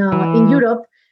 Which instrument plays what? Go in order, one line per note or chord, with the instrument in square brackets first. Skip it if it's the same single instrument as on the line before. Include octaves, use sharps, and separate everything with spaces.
[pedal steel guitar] E3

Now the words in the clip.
uh, in Europe